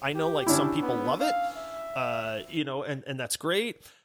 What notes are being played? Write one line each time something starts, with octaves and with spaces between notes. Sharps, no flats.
G4
C#4 D4 E4
B3
F5
E5